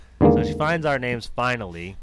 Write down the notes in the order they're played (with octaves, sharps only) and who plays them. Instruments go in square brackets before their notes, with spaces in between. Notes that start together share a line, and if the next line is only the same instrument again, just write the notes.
[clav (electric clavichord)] E2 D3 D#3 G#3 A#3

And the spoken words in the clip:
So she finds our names finally.